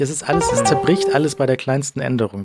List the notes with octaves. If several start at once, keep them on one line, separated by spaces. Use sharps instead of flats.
G4
A#4
B4
C#5
G4